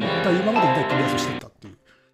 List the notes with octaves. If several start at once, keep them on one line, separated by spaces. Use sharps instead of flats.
C#3 E3 G3 A#3 C4
C3 F3 G3 G#3 E4 A5
B2 D#3 D4 F4